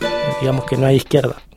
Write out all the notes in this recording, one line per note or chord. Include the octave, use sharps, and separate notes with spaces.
B4 D5 A5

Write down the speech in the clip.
Eh, digamos que no hay izquierda.